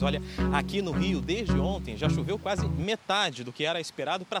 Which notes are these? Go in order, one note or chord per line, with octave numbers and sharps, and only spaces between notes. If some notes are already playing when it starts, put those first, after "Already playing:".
Already playing: C#2 C#3 F#3
C#2 C#3 F#3
C#2 C#3 F#3
C#2 C#3 F#3
E2 C#3 E3
E2 C#3 E3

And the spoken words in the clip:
Olha, aqui no Rio, desde ontem, já choveu quase metade do que era esperado para